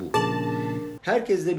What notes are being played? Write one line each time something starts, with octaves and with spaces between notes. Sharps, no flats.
A#2 C#3 F3 D4 G#4 A#4 A5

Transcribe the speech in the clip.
bu. Herkeste